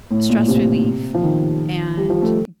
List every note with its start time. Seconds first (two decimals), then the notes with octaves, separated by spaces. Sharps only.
0.11 A2
0.30 A#2
0.48 C3
1.14 F3
1.23 D#3
1.97 G3
2.10 F3
2.22 A3